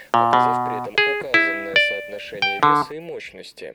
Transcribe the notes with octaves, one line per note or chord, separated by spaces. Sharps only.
A#2
B2
G#4
E4
D5
G5
D3